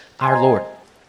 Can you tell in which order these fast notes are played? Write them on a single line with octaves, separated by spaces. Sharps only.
C6 G#5 D#5 A#5 C5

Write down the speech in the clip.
our Lord.